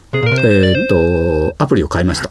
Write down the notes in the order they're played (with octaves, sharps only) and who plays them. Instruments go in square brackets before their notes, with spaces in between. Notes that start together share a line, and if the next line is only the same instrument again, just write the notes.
[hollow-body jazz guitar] C3 [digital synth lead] G#4
[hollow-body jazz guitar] A#2
[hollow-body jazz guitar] C3 [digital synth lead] A#4
[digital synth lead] C5
C5
D5
C5